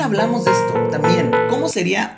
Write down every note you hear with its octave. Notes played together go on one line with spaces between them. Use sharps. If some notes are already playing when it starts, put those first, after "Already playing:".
Already playing: D#3
F#3 A#4 C5
A#2 A#4 C5
A#2 A4 B4
A#2 A4 B4
E3 A4 B4